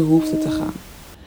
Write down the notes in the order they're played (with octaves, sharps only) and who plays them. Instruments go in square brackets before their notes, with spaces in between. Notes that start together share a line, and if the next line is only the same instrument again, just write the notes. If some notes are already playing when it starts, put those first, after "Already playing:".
[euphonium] D#4